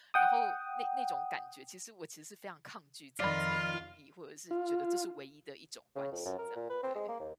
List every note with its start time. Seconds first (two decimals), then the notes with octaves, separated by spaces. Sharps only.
0.14 F#5 G5 D#6
3.20 F2 D#3 F4 D5 B5 F6
4.51 F4
5.95 C#3
6.12 F2
6.25 F#2
6.38 A#4
6.56 A#2
6.69 B4
6.83 C4
6.95 G#3
7.08 A#3
7.20 D#2